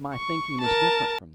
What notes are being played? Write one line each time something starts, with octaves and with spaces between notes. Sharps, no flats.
C#6
A#4 A5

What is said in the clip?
my thinking is different from